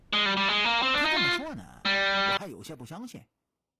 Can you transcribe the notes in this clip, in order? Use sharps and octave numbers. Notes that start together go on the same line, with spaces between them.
G#3
G3
G3
G#3
A#3
C4
D4
D#4
F4
G3